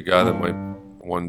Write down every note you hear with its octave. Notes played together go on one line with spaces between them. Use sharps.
F#3
A#2
G2